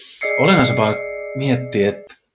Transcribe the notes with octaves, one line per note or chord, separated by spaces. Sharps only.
G#4 D5 D#5 E6 C7 C#7